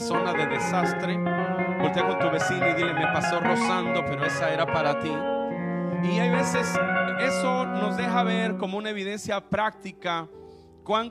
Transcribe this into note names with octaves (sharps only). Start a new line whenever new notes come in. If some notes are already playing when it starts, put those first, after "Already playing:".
Already playing: A#3
C#4 A#4 C#5
G#4 B4
A#4
F3 G#4 B4
F4 G#4
F3
F4
F#3 F#4
F4
C#4 F#4
F#4 A#4
C#3 C#5 F5
D#5 F#5
C#3 C#5 F5
B4 D#5
G#5
F3 D#5 F#5
F5 G#5
A#3 F#5 A#5
C#6
G#5 B5
C#3 C#5 F5
C#5
C#4 B4 D#5
A#3 A#4 C#5
C#4
F3
F3
B3 A#4 C#5
A#4 C#5
F#3 C#5 F5
F#5
C#5 F5
F#3 C#5 F5
B3
F#3